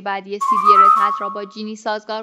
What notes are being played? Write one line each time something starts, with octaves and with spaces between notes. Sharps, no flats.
C#6
C6
D6
D#6
E6
D#6
C#6